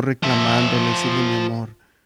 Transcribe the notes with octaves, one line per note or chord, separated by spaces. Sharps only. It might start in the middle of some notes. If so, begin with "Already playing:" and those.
F3 E5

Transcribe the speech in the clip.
reclamándole, decirle, mi amor,